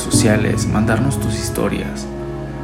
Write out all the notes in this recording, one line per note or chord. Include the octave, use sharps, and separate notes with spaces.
D2 G#2 B2 D4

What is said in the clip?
sociales, mandarnos tus historias